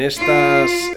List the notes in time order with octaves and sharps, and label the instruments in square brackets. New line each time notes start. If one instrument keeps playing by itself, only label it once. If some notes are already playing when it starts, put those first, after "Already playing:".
[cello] F4